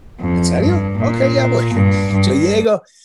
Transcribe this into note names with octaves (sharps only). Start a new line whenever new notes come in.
F2
G2
A#2
G2
G2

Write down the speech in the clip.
¿En serio? Ok, ya voy. Yo llego,